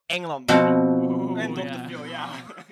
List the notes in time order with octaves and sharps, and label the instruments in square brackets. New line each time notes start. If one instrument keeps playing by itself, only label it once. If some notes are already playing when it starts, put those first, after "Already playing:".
[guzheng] B2 F3 C4 F#4